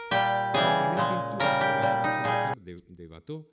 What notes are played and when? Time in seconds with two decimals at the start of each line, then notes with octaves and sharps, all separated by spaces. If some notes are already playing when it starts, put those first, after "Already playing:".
Already playing: A#4
0.11 A#2 G3 G4
0.54 C#3 E3 G3 G#4
0.97 A#2 G#3
1.40 C#3 G3 A#4
1.61 G4
1.82 A#2 G3
2.04 D#4
2.24 A#2 G3 G#4